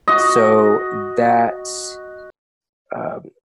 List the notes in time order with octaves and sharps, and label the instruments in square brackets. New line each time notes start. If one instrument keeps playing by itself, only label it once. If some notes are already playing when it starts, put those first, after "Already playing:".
[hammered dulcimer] F#4 D#5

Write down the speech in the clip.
So that um,